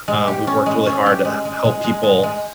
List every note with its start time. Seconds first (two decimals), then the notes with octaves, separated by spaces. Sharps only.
0.08 G#3
0.28 G4
0.47 C#4
0.66 G#3
0.87 C#4
1.06 G4
1.25 G#3
1.45 G#3
1.65 G#3
1.84 G#3
2.03 G#3
2.23 G#3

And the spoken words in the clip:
Uh, we've worked really hard to help people